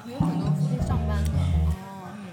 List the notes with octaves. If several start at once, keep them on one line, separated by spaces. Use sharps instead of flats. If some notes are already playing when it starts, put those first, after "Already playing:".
E3 F3 C4 D4
D3 D#3 F#3
F1 D2 F#3
D#2 A3
F2 C#3
D#2 F3